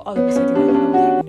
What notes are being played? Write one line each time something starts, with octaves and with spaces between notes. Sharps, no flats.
B3 C#5
C#4
D4 G4
C#4
D4
F#4 F#5